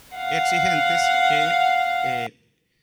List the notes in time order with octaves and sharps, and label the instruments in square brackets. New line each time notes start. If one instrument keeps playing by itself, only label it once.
[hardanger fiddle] F5 F#5